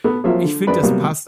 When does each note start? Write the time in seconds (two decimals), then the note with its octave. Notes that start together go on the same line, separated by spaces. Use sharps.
0.04 B3 A4 B5
0.24 F3 F#3 A#3 C4 F4 E5
0.43 D3
0.67 F#2 G#4 B4 D5 B5
0.83 C3 F#3 G3 A#3 B3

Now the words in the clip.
ich finde, das passt.